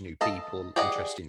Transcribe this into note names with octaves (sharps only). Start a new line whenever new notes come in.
A4 D#5 F5
G4 G#4 D5 D#5 F#5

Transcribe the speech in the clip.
new people, interesting